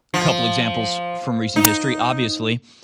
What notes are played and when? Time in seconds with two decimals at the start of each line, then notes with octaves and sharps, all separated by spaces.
0.14 F3
1.56 D#4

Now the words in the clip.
A couple examples from recent history. Obviously,